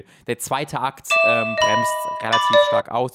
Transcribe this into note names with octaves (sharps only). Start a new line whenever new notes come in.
E5 D6 E7
D#5 B5
B5 D6 A6
D5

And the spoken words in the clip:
Mhm. Der zweite Akt ähm, bremst relativ stark aus.